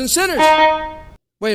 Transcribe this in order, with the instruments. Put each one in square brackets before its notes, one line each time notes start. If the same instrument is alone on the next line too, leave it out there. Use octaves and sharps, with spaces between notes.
[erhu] D#4